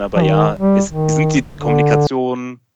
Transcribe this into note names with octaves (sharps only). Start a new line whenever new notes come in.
F3
D#3
G3
D#3
D3